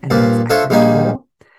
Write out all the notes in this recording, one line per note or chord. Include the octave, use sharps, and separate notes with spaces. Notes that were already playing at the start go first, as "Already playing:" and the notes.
G2 A#2 F3 D5
D4 F4 A4 C5 C#5 E5
A#1 G3 A#3 D#4 G#5